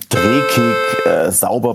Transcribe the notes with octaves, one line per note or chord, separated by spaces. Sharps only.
A4 C5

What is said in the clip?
Drehkick, äh, sauber